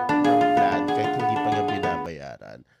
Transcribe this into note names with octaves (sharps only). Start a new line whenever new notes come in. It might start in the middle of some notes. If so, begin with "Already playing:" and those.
Already playing: B3 F4
D4
G#4 F5
F4
B3
D4
G#4 F#5
F4
B3
D4
G#4
F4
B3